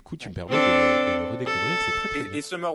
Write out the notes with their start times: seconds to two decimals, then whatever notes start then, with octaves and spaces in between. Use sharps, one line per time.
0.49 C4 D4 A4
1.46 A4